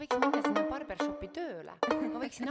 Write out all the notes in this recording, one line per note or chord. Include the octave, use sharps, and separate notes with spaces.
B3 B4
C#4 C#5
D4 D5
D4 D5
D#4 D#5
D4 D5
D5
D#4 D#5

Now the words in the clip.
võiks minna sinna barbershopi tööle. ma võiksin